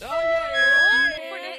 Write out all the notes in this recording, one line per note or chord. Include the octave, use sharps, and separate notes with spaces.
E5
G#6